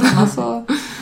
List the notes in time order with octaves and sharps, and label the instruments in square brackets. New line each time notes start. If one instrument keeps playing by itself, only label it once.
[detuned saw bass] C#3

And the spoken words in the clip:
Annars så